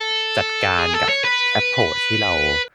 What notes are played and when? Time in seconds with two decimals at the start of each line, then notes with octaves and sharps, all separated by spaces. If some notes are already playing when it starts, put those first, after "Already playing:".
Already playing: A4
0.79 G#4
0.94 A4
1.09 C#5
1.24 B4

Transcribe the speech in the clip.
จัดการกับ approach ที่เรา